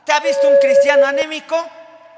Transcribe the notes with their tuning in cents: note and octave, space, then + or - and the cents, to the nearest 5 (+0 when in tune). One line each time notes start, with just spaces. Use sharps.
C#5 +10